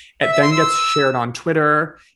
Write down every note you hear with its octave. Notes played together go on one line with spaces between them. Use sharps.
E5
E6
C6
E6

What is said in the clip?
It then gets shared on Twitter,